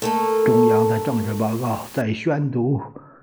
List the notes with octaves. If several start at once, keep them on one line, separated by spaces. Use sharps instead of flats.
A3 A#3 A4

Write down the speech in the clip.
中央的政治报告在宣读，